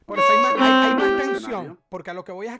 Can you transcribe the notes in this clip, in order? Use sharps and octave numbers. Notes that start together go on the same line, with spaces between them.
C#5
C4
G4